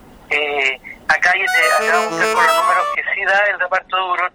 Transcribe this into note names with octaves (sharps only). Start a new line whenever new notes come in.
F#5
D#5
A3
A3
E3
A3
A#4
E5
C#6
D5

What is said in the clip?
eh, acá te acabo de mostrar con los números que si da el reparto duro,